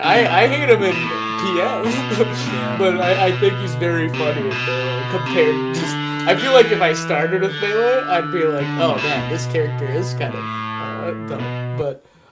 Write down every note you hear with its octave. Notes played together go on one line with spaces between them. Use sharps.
D3
C3
B2
A2
B2
A2
A2
B2
A2
B2
C3
B2
A2
B2
C3
E3
D3
E3
D3
D3
C3
A2
B2
B2
A2
B2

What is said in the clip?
I I hate him in PM, Yeah. but I, I think he's very funny in melee. Compared, just I feel like if I started with melee, I'd be like, oh man, this character is kind of uh, dumb. But